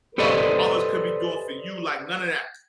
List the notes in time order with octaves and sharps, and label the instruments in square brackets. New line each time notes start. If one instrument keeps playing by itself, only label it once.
[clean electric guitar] G4 A4 B4 C5 D5 D#5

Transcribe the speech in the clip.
uh, what others could be doing for you. Like none of that,